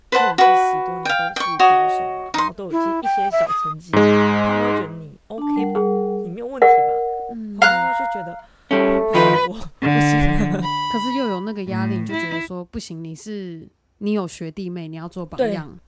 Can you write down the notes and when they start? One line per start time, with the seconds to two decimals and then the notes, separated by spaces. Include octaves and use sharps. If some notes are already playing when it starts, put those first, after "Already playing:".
0.12 B4 C5 F#5 A5
0.38 F#4 B4
1.05 F5 G5
1.36 G5 C#6
1.59 F#4 C#5 D#5
2.34 D#4 C6
2.71 E4
3.04 G5
3.32 E5
3.48 D#6
3.93 G#2 G#3
5.38 D4 A5
5.56 G3 A#4 F#5
5.75 G#4
6.62 A#4 D5 F#5
7.62 F5 A#5 F#6
8.71 G3 A3 C#4
9.14 D#3 F3 D#4 B4
9.80 D3
10.64 B5
11.67 A2
12.10 E4